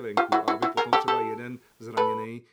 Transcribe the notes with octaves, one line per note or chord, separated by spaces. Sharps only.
F4 G4
E4 F#4
E4 F#4
E4 F#4
G#4 A#4
G4 A4
G4 A4
A4 B4